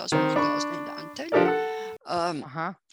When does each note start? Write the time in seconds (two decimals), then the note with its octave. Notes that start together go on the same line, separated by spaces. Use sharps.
0.12 D#3 C4 C5
0.36 D4 B5 C#6
1.32 F3 D4 G4 A4 A#4 D5
1.45 A4 F#5